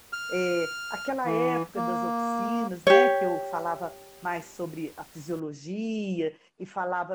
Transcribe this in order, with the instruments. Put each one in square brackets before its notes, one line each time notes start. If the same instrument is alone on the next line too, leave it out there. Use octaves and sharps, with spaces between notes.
[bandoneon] F6
E3
A#3
[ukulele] G4 C#5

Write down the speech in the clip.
é, aquela época das oficinas, né, que eu falava mais sobre a fisiologia e falava